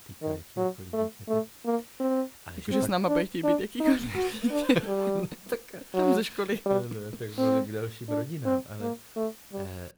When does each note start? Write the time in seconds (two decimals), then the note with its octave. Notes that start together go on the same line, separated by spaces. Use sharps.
0.22 D#3
0.57 F#3
0.93 A3
1.28 A3
1.65 A#3
2.00 C4
2.72 C4
3.08 D4
3.44 D4
3.80 D#4
4.16 F#4
4.51 D4
4.87 G3
5.94 F#3
6.66 G3
7.38 C4
8.09 D4
8.45 C4
8.81 A#3
9.16 A3
9.52 G3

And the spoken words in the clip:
týká jakýhokoliv dítěte. Ale Jakože s náma bude chtít být jakýkoliv dítě. no, tak, Tam ze školy. no, tak mluvím k dalším rodinám, ale, eh,